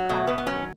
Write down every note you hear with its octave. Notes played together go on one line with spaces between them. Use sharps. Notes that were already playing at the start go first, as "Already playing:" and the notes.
Already playing: F#3
B2 A3
B2 B3
B3
F#3 C#4